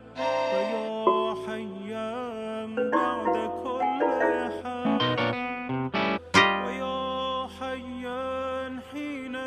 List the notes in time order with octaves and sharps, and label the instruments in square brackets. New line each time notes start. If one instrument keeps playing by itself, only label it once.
[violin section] C4 A#5 [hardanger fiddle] D4 C5 [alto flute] E5
[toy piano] F#4
C#4 B4
D#4 E4 G4 C5 D5 C6
E4 F#4 B4 F5
F#5 G#5
E4 F4 A4 B4 D5 D#5
D#4 E4 G#4 C5 D5 E5
[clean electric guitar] A3 C#4
B2 D#4 A#4 C6
A#2 D4 A#4 C#5
B3
C3
G3 A3 C#4 E4
[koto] G3 F4 G4 D#5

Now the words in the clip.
ويا حيا بعد كل حي ويا حيا حين